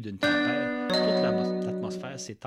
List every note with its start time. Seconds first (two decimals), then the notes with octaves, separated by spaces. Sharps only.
0.23 B3 D4 D5 G6
0.90 F#3 C#5 D#5